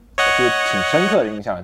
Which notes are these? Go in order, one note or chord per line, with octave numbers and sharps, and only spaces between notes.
C#5 D#5 F#5